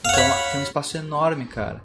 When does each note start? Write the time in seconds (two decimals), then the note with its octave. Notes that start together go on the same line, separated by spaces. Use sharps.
0.05 F5
0.09 F#5
0.14 C#5
0.18 B5